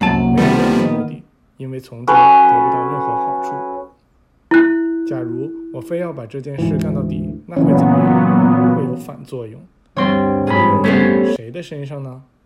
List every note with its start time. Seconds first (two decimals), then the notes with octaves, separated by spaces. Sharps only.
0.01 F1 C2 F#2 F#3 A#3 F#5 A5
0.38 C2 C3 D#3 F3 G3 A3 B3
0.81 D#3
2.07 F#3 C#4 A4 B4
4.51 E4 F#6
6.58 D2 G#2 E3
7.56 A#2 C#3 E3 F#3 B3 C#4
9.96 D2 G2 G3 C4 C#5 C6
10.47 G#2 G#4 B5
10.84 G3 A3 B3 C#4 G4 A4 C5 C#5